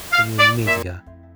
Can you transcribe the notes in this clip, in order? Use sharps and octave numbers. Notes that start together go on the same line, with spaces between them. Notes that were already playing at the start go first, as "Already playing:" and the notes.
F5
D5
A#2 E5